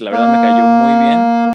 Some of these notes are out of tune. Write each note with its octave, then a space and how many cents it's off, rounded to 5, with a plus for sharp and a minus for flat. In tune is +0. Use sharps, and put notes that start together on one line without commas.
A#3 +5